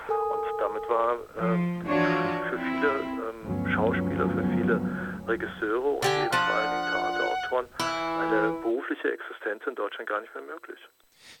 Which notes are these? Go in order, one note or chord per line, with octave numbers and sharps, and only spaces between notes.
A4 A#4 G#5 D#6
F3
E3 F3 D4 F4 F#4 C#5
C4 E4
D2 G2 F3 F#3 B3 C#4
D3 G4 G#5
F3 D4 F#5
E3 E4